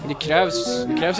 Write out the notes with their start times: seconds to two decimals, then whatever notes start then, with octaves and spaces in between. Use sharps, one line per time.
0.23 A#4
0.36 D5 E6
0.52 F4
0.66 B3 F#4 B4
0.87 D#4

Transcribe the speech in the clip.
det, krävs, det krävs